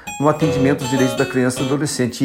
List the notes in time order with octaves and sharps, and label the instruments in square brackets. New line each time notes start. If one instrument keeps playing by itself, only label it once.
[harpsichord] G#5
F#2 E3
A3 A4
C#4 D#5
F#4
C3 A3